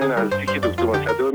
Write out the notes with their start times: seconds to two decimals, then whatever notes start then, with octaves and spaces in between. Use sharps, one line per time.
0.01 D3 G#4
0.16 G3 A#4
0.31 G2 C5
0.47 G2 C5
0.62 F2 D5
0.78 F2 F4
0.93 D3 G4
1.09 A#4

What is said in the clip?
نزدیک دکتر مصدق